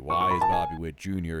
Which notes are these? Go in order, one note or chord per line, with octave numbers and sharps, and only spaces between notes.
C#6
C#6
B5
A5
G#5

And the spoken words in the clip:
Why is Bobby Witt Jr.